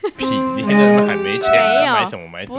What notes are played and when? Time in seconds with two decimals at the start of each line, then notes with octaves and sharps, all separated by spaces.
0.17 C4
0.66 G#3 D#5
1.04 G4
1.43 E5 F#5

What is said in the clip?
屁！你现在他妈还没钱，没有能买什么买什么？